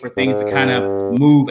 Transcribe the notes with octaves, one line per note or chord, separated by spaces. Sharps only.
G2
G#2
G2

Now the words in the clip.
for things to kind of move